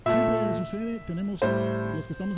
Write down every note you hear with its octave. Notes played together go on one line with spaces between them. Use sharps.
A#2 A3 E5
A2 G3 C5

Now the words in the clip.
Siempre sucede, tenemos, eh, los que estamos